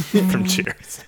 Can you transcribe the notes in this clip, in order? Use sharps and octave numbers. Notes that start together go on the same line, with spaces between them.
F#3